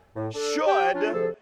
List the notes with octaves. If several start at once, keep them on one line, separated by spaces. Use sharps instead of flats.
A2
D4 A4
G4 G5
C#4 D4 F4
D2 C3 F3 G#4 A4